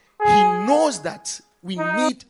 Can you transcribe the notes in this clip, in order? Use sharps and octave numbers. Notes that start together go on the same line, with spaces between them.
G#4
D#4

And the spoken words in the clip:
he knows that we need